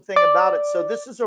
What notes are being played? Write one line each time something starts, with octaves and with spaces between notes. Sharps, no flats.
D5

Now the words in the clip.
thing about it so this is a